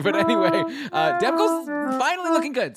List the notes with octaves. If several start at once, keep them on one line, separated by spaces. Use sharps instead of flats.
D4
E4
F4
F4
E4
D4
C4
E4